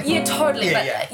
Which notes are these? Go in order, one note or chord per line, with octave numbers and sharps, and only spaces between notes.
G#2 B2 C#4 F5 D#7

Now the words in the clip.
Yeah, totally. Yeah, but yeah.